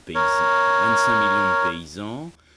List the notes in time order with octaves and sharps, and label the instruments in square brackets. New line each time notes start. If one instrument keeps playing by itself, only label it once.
[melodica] A#4 C#5